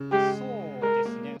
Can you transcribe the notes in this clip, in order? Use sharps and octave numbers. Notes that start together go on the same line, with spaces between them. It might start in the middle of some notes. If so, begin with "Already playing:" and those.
Already playing: C#3
G#3 G4
G#3 A#4
A#3